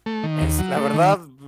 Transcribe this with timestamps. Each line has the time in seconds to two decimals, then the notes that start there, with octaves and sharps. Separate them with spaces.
0.06 A3
0.23 D#3
0.42 D#2
0.59 F#3
0.77 A3
0.94 D#3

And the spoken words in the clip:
Es la verdad,